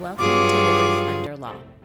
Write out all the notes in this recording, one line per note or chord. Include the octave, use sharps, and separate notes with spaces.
G2 F#3 F4 G#4 D6